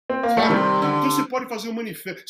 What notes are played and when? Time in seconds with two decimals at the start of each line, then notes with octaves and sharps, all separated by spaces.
0.10 C4
0.23 A#3
0.37 A3
0.43 A#2
0.50 C3 D#3 G3
0.82 D3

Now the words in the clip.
Sabe? Então você pode fazer um manifesto.